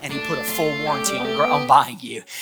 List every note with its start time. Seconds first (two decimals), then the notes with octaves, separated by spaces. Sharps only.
0.10 A3 D4
0.49 F4
0.86 A3 G4
1.06 G3
1.20 B3
1.24 A3 G4
1.43 B3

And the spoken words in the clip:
And He put a full warranty on, on buying you.